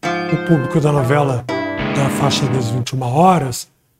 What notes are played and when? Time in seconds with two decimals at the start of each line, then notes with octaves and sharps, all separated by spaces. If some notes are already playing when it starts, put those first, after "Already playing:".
0.03 G#2 F3 G6
0.29 C5
0.97 B2 E3
1.49 G2 E4
1.78 D#2 C#3 G#3 C4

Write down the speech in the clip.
O público da novela da faixa das 21 horas